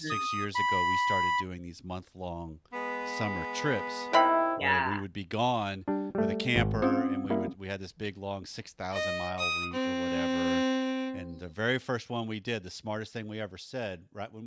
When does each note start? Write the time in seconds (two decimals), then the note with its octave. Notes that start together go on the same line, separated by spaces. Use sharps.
0.10 D#6
0.55 B5
2.73 G#3 B3
4.13 C3 D#3 E4 C5 E5 G5 B5
5.88 G3 D4
6.15 G3 A3
6.56 G#1
6.82 C4 C#4 F4 C5
7.30 G3 A#3 E4
8.93 D#5
9.38 D#6
9.73 C4